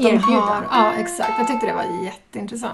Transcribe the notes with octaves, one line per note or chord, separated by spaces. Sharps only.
C#6
F4
A4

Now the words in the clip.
de erbjuda. har, ja, exakt. Jag tyckte det var jätteintressant.